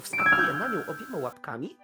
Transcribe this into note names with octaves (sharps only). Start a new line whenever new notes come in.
D7
E6
G#6
F6
G6